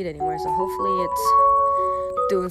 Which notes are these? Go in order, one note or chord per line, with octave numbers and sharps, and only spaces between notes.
F#4 F#5
G#5
F#4
A5
F#4 B5
B4 C#6
C#5 B5
B5
A4
C#6
C#5
C#5
F#4
C#5
B4 D#6